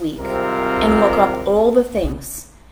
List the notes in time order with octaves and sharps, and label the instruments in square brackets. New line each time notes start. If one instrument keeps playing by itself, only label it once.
[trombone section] G#1 C3 G3 C4 F4 A#4